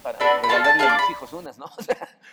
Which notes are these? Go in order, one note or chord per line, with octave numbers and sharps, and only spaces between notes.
B3 D4 F#4 A4 B5
B5
D4 F4 A4 A5
A5
D4 F4 G#4 A5
D6
B5